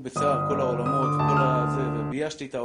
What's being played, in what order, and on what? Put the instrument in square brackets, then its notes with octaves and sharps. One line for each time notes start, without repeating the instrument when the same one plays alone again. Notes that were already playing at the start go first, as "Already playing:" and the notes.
[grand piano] G1 D#6
G1
G1
G1
D3 D#6
D3 D6
D2 A5
D#6
F6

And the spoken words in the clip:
בצער כל העולמות וכל הזה, וביישתי